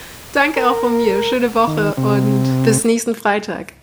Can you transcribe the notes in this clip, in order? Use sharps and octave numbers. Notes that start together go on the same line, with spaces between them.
A#4
D#3
C3